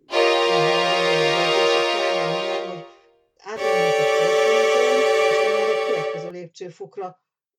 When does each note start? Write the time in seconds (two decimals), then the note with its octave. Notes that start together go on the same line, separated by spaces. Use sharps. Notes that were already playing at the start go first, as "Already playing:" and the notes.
0.11 F4 G4 A#4 C#5 D#5
3.58 G4 A4 C#5 D5